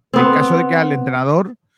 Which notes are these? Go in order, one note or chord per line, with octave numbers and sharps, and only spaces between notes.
B3 C4